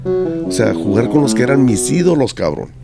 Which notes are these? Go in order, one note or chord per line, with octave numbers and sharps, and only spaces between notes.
F#3
E3
F#2
E2
F#2
G#2
A2
B2
B2